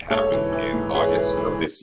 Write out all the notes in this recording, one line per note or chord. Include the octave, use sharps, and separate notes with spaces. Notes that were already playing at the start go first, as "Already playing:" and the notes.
G#2 A4 C#5
E3
E3
G#2
C#5
E3 G#4 B4
E3
E3